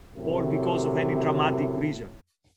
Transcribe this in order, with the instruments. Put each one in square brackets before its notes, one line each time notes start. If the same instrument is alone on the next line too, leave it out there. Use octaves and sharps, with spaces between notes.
[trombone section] F#2 A2 C3